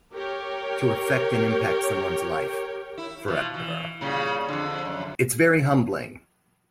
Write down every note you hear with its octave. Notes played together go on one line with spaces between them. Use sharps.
G4 A#4 C#5 G5
E4
B2 F3
E3
A#2 C#3 G3
F2 D3
F#2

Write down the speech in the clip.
to affect and impact someone's life forever. It's very humbling